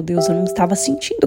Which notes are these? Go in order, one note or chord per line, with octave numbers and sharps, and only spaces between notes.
G4 E5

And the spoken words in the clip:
Deus? Eu não estava sentindo